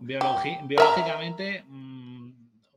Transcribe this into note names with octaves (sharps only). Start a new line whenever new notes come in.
G4
A#4 E5 A#5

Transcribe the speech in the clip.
biológicamente mm,